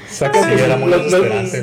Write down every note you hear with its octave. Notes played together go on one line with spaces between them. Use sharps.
G#4
A4
E4